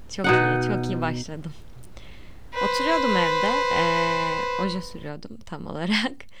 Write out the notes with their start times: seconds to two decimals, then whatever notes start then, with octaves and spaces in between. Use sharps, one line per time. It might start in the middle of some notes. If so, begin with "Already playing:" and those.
0.24 B2 D#4 F#5
2.54 B4 C5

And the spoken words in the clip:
Çok iyi, çok iyi başladım. Oturuyordum evde, ee, oje sürüyordum tam olarak.